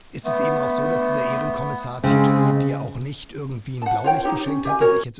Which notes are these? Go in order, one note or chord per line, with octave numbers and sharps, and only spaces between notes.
A3 B3
C#3 G#3 C4
F#5 A5
F4 C#5 G5
D#4 G4 C#5
C#4
G4 E5 G#5
F#4 A#4 C#5